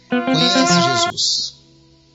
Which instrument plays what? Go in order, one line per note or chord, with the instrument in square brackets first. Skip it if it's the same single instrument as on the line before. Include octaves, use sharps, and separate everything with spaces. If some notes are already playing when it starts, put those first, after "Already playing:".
[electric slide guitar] B3 [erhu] F4
[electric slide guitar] C4
B3
C4
F3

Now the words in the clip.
conhece Jesus.